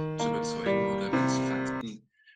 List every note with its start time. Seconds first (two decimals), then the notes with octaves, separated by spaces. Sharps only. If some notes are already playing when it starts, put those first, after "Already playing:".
Already playing: D#3
0.19 A#3
0.66 G3
1.13 C3